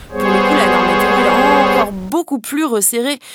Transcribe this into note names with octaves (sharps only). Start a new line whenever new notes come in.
G3 B3 G#4 C5 C#5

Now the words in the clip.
pour le coup, la norme hétéro, elle est encore beaucoup plus resserrée